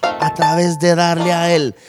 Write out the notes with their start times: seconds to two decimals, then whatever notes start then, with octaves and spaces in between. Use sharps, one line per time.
0.03 D#3 A3 C4 F4 F5
0.22 A5
0.42 A5
1.18 D#3 A#3 D4 F4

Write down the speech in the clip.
a través de darle a Él.